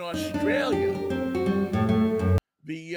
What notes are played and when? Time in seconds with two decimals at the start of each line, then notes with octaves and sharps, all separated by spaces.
0.14 D#4
0.34 D4
0.72 G4
0.95 A#4
1.10 C4
1.35 F#4
1.46 G3
1.73 A2
1.89 A3
2.19 F#2